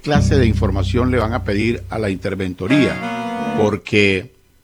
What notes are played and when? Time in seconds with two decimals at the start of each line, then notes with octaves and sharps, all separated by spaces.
0.15 B1 F#2 B2 G3
2.68 B2 F#3 C#4 D#4 F5
3.00 A#3 B3
3.35 D2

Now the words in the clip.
clase de información le van a pedir a la interventoría? Porque,